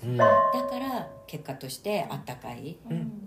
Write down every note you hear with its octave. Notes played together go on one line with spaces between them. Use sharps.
C#5 D#5 E5 C6 C#6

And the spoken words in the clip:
うん。だから結果としてあったかいうん。